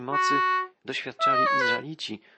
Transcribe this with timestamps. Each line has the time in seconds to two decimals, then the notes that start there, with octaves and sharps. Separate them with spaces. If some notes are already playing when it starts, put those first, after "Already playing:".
0.12 F#4
1.20 E5
1.33 D#5
1.46 C#5
1.61 B4